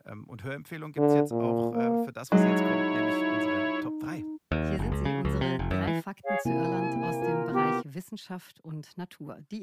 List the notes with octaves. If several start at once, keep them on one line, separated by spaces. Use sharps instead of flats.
D3
A#2
A#3
F#3 G#3 D#4 E4 C#5
D#2
F#1
C#2
C#3
C#2
C3
F1
F#2
E3
G#4 C#5 F5
C3 A#3 E4 G#5
A#3
F4 A#4
B3 G4